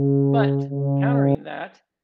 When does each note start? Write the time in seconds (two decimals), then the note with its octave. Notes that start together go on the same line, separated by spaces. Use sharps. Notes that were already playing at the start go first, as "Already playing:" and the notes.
Already playing: C#3
0.70 C#3